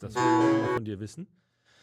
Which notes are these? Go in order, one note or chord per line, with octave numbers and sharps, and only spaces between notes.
B2 E4 F#4
C#3
B2 F#4